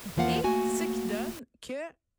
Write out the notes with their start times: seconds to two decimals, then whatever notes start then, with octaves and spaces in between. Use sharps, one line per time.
0.16 E2 E3 F3 A#3 F5 F#5
0.43 A3 A#3 F#4 G#5